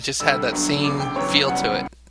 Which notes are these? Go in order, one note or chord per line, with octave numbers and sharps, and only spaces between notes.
D2 D3 G3 E6
G1 G2 D3 F#3
E1 D2 C#3 D6
G5
E2 C#3 F#3 B3 C#5
E1 E2 C#3 G3 F#5